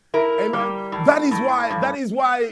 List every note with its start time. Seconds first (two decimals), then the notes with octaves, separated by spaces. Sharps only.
0.14 E4 A#4
0.53 G3
0.92 A2
1.31 A2
1.70 G2